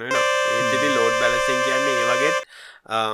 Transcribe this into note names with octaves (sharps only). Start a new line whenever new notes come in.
C5 D5